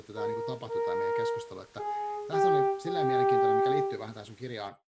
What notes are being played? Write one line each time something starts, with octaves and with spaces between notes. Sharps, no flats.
A#4
A#4
G#4
G4
G4